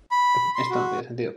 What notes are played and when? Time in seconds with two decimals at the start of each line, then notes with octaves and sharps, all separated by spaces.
0.11 B5
0.55 C6
0.70 F#4